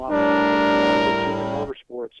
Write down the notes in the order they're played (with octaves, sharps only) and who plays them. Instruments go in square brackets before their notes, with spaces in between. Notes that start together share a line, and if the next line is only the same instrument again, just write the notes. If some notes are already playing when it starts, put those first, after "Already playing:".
[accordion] A2 G3 [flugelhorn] D4 [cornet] A#4